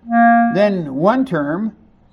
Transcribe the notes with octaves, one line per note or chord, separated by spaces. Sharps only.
A#3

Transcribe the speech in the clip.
Then one term